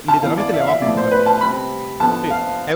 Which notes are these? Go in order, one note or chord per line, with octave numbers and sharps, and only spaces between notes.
A5
E3 B3 F5
D5
E5
F5
E5
A2 F3 B3 D5
C5
B4
A5
C3 G3 C4 B5
D3 F3 B3 A5
F5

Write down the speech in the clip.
literalmente le va a funcionar. Sí. Es